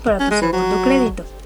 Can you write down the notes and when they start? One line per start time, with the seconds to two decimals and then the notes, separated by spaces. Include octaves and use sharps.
0.20 C#4
0.31 G#3
0.42 E3
0.53 F#3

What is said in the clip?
para tu segundo crédito.